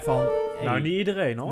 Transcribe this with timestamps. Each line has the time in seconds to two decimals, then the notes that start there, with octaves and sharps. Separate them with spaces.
0.04 A#4
0.15 D5
0.26 A4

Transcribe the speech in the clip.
Van, hey, nou niet iedereen hoor.